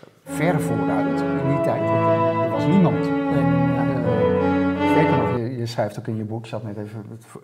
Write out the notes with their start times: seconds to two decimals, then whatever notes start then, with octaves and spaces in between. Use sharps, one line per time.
0.28 E2 D3 C#4
0.65 C#4
1.03 F#2 C#3 E3
1.40 E4
1.78 A2 E3 E4
2.53 E2 D3 D4
2.90 C#4
3.27 E2 B2
4.02 F#2 D3 B3
4.40 C#4
4.77 F#2 C#3 E3 D4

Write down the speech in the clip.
ver vooruit in die tijd, want er was niemand. Nee, ja. Uh, sterker nog, je, je, schrijft ook in je boek, ik zat net even het,